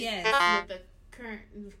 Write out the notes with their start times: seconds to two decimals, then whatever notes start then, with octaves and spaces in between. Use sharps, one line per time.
0.25 A3
0.32 C#4
0.40 F3